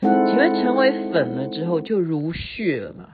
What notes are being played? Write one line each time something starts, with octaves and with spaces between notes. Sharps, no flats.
G#3 C4 D#4 E4 A4 F#5